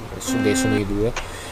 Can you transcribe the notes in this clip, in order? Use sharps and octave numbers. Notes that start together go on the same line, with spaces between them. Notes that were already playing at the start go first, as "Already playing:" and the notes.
C4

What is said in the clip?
eso, de eso no hay duda.